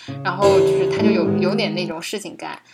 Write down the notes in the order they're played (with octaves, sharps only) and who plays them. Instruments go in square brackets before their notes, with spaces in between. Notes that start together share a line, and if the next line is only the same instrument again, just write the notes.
[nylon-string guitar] C#3
[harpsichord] D#2 E3 D4
[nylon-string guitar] G3 A3 E4
D#3 G#3 B3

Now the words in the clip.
然后就是他就有有点那种事情干。